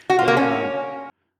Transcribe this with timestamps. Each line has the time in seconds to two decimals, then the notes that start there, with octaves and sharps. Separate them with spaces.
0.10 F#4
0.19 F4
0.28 A#3
0.37 C#4